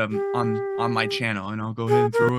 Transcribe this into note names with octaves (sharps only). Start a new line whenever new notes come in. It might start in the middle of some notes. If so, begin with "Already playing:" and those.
G4
G#4
A#4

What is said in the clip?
on on on my channel, and I'll go ahead and throw